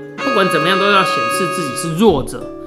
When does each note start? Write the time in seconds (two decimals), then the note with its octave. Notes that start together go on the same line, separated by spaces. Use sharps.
0.18 C#5 D#6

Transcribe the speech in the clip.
不管怎么样都要显示自己是弱者，